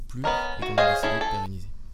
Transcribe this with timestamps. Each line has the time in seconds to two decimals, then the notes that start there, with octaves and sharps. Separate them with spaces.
0.24 B3 C#4 A#4 D#5
0.62 F#4
0.78 G#4 C5 C#5 D#5 F5
1.03 C#4 E4 G#4 A4
1.21 A4